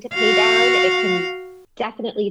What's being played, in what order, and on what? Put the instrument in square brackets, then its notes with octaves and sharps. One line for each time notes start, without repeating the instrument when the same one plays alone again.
[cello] F#4 F5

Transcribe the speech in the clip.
to pay down. It can definitely